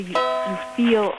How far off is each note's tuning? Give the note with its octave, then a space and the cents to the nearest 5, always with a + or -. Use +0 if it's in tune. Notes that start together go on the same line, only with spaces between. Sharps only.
B3 +45 E5 -25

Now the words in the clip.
you you feel